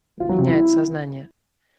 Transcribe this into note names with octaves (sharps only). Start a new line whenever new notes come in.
F4
F#3
C3
E4